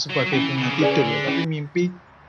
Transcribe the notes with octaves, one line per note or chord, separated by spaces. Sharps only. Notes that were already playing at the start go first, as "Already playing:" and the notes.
F#3
F#3
E3 C#4
C#3
E3
D3
C#3 G#4 B4 D5 G#5
D3
E3 C#4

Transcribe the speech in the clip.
sebagai bunga tidur ya tapi mimpi